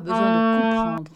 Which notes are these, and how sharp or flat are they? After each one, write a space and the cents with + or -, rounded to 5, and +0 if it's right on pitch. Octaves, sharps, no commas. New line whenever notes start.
A3 +40